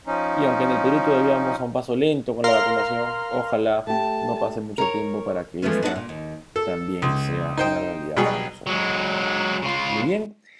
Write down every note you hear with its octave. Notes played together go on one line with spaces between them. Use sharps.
F3 C#4 D#4
A#4 F5 A#5 C6 F6
A3 G4 A5
A#4 C#5
E3 F3 G#3 A3 B3 C#4
D4 D#4 A4 B4 D#5 F#5
A#2
D#2
A4
C#2
D#4 C5 G5
B2 F#3 G3 G#4
F#3 G#3
C#3 F4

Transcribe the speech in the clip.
Y aunque en el Perú todavía vamos a un paso lento con la vacunación, ojalá no pase mucho tiempo para que esta también sea una realidad para nosotros. Muy bien,